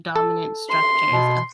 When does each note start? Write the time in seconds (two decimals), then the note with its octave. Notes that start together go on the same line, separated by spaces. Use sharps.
0.16 A4
0.70 C6
1.12 B2